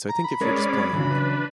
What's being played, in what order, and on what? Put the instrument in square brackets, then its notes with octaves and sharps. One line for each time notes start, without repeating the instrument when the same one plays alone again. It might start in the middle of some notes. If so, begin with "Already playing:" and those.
[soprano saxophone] A#5
B5
[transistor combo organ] G#3 C#4 D5 [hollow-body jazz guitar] A#4 C#5
[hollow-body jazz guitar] C4
[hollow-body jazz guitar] C#3 E3 F#3 [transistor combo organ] D4
[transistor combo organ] D4 B4